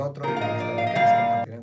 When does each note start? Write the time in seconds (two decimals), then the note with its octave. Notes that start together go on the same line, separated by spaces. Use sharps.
0.23 A#2 F3 A#4
0.36 F5
0.41 D#5
0.60 D5
0.78 F5
0.87 D#5
0.95 A#2 G3 F5